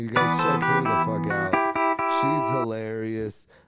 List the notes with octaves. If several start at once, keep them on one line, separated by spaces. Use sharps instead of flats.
E3 B3 B4 D5
A4 C5
G4 B4
E4 G4
F#4
E4 G4
E4 G4
E4 G4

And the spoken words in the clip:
You guys check her the fuck out. She's hilarious.